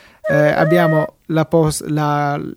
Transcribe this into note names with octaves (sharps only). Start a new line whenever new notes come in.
D#5
C#5
C#5
C#5
D#5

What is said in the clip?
eh, abbiamo la, post, la,